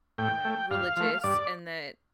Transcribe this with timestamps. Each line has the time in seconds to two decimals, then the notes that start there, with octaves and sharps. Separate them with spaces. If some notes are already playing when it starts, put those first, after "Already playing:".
0.18 A2 G5
0.45 A3
0.71 G2 F5
0.97 F3 A3
1.24 G2 D5